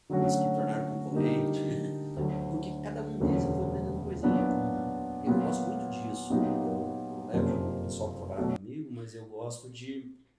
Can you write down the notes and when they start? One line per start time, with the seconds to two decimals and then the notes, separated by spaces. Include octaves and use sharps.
0.10 D3 F#3 A3 C#4 F#4
1.12 D3 G3 A#3 D#4 G4
2.17 D2 D3 F#3
3.20 E1 D2 C#3 F#3 A#3
4.23 A#2 F#3 B3 D4
5.27 A#2 F#3 B3
6.30 A#2 F#3 B3 D#4 G4
7.33 F#1 F2 C3 F3 A#3
8.37 B2 F#3 A3